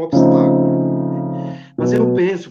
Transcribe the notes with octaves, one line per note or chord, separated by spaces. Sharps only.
C#3 F3 A3 C4 D#4
B2 F#3 B3